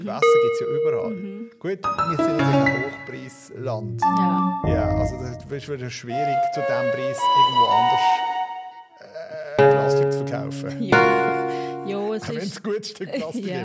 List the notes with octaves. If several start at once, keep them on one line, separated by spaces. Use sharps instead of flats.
A#4
D#6
E6
E4
C#3
C#4
B6
A#2
F#3 C#4 A5 D6
G#1 F2 D#4 D#5 F5
F5
C#5
B5
F#5 A#5
C#3
F4 F#4 A#4